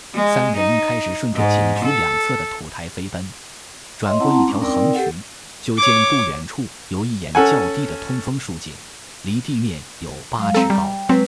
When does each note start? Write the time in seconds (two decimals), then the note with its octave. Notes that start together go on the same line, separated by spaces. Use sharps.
0.15 G#3
0.57 D#4
1.35 G#2
1.85 A4
4.06 C#5 D#5 E5 C6
4.20 C4 E4 F#5 A5 A#5 C6
4.47 G#3 C#4 D4
4.60 C4 D#4 A#4 D5 G5 E6
4.94 G4 A4 F#5
5.78 C#5 D6
7.35 C#4 A4 F#5 G#5
10.38 F#3 G#3 F5
10.55 C4 A4 A#5
10.70 G3
10.83 G5
11.09 F#3 G#3 C4 B4